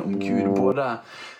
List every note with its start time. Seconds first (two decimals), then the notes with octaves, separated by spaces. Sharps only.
0.10 G2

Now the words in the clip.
om Gud. både